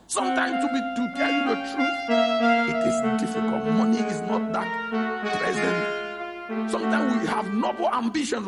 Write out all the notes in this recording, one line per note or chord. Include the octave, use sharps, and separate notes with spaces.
C4 F#5
F5
C#4 F5
G5
F5
A#3 E5
A#3 F5
E5
A3 F#5
A3
A3
G#3
A3 E5
A#4
A3 F#4
G#3 F#4
G#3 F4
F4
A3 G4
A3 F#4
G4